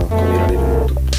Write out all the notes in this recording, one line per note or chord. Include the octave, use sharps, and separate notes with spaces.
B2 D3 G#3 A3
F#2 C#3 A3 A4 A#4